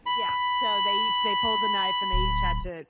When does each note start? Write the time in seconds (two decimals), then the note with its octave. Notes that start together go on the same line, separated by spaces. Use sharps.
0.06 B5
2.13 D1